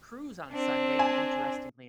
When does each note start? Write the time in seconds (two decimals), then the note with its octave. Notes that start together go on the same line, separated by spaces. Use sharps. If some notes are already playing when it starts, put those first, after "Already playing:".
0.51 C4 D4
0.99 G#5 A5